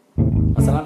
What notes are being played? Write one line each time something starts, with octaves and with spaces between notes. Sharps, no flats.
D#2 A2 C3
G#1 D#2
C#2 F#2 C#3 A3